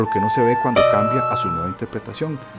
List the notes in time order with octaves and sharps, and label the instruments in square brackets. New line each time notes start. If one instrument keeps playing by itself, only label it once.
[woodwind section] A5
[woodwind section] B2 E6 [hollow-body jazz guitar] D5 D#5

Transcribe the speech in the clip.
lo que no se ve cuando cambia a su nueva interpretación,